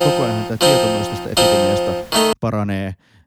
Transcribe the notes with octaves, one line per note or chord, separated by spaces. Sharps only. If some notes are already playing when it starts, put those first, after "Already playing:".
Already playing: F3 C4 D#4
F3 C4 D#4
F3 C4 D#4
D#3 A3 D#4